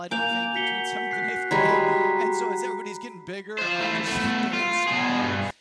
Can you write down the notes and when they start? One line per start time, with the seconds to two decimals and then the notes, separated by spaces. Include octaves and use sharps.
0.11 A#3 G#5 D6 G6 F7
0.56 F#4 B6 C#7 G7
1.11 F#6 B6 C7
1.51 G3 G#3 C#5 A#5 B5 B6
3.59 F4 C5
3.80 E3 A3
4.08 A3 B3
4.53 F4
4.87 B2 G#4
5.21 G2